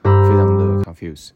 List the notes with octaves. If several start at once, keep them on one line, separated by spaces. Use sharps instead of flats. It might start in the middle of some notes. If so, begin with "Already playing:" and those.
G2 G4 C5 A#5 B5 E6